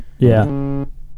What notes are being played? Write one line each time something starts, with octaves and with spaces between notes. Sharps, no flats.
G2
F2
G#2
D3
C#3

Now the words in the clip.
Yeah.